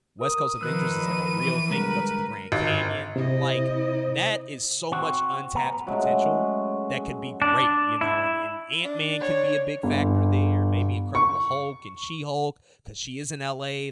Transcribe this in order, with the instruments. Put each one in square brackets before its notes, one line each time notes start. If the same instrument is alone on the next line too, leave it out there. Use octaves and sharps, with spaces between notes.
[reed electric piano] A#4 [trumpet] D#6
[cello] D#3 F3 [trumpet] B4 [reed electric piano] E6 F#6 [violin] D#7
[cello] E3
[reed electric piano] D3 G3 G#3 [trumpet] A#4 [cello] B4
[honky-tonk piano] G#1
[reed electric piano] C3 [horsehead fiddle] E4 D#5 [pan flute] C5
[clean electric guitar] C4 F#4
B3 A#5
[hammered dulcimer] F#3 G#3 A3 C#4
[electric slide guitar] D4
E4
[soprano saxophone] D4
[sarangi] C#5
[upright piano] G1
C#6